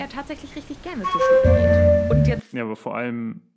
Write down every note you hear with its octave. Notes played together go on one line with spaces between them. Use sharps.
C#6
C5
F2 A#3 D5
D2